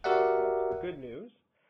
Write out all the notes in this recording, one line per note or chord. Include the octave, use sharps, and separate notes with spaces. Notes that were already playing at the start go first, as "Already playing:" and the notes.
F#4 G4 A#4 D5 E5 F#5